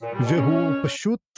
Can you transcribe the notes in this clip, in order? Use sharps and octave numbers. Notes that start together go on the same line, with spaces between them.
A#2
G3
B2
C#4
C#4